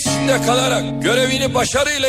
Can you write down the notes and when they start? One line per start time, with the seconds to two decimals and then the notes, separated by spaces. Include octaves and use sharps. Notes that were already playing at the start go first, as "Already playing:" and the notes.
0.05 D#2 C#3 A#3 A4 D#5